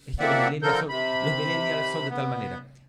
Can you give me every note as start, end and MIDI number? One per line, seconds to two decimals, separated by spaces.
0.19 0.48 53
0.19 0.48 58
0.19 0.48 60
0.19 0.48 74
0.19 0.48 76
0.19 0.48 78
0.62 0.80 50
0.62 0.80 53
0.62 0.80 69
0.62 0.80 70
0.62 0.80 91
0.89 2.07 48
0.89 2.07 83
2.10 2.58 59